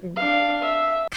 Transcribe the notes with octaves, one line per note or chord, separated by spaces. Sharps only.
D4 F5
E5